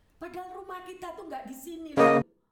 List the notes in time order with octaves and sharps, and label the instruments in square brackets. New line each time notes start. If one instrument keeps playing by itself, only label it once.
[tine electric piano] C#3 A#3 [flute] D#5